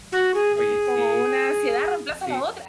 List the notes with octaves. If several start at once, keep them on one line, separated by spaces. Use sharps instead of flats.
F#4
G#4
G#4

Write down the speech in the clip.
Oye, Es como sí. una ansiedad reemplaza Sí. a la otra.